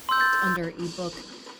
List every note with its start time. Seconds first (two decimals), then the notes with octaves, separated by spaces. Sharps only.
0.09 C6 E6 G6
0.20 G6 A6